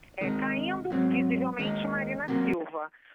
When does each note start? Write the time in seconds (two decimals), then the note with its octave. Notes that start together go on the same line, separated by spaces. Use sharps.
0.21 C3 D#3 G#3 D#4
0.90 G#2 F#3 C4
1.59 D#2 D#3 G#3 D#4
2.28 C3 F#3 A#3